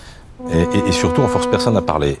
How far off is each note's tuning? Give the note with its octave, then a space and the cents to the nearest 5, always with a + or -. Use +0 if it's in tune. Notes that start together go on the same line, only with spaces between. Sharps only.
B3 +5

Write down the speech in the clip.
et, et- et surtout on force personne à parler.